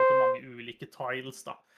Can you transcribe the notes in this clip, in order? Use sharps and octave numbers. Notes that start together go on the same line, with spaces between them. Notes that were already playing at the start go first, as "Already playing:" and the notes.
Already playing: C5